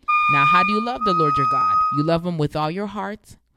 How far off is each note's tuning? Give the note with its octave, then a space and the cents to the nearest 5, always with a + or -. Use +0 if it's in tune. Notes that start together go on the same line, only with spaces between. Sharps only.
D#6 -40
D#6 +15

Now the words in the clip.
Now, how do you love the Lord your God? You love him with all your heart,